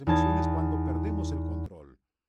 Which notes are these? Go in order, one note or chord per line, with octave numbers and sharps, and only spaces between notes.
E2 D#4 A5 G#6